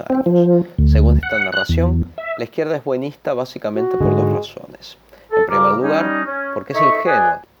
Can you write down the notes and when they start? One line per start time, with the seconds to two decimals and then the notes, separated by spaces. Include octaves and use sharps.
0.10 C4
0.26 F3
0.78 D2
1.23 F#5
1.52 F#6
1.69 E2
2.18 E5
3.75 F#4
4.01 G#2 D3 G#3
5.31 A4
5.50 F2 C#3 G3 A#4 D6
5.83 G3 C#4 D#4
6.26 C#4
6.73 D#4 A4 E5 C#6
7.06 G#4 B4 D5 D#5 F#5 G#5